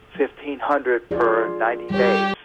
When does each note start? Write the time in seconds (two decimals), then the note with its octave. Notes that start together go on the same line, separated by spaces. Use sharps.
1.11 F4 G#4 D5
1.90 G3 G4 C#5